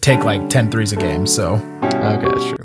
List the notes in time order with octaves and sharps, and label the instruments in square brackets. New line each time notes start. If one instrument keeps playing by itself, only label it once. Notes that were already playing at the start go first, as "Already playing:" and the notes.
[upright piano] D3 G3 C#4 [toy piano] A5
[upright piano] D3 F#3 A3
[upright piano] B2 G3 C#4 E4 [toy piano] G5
[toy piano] F#5
G4